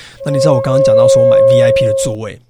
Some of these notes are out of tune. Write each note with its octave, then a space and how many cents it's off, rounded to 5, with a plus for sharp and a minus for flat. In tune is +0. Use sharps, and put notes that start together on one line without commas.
C#5 -45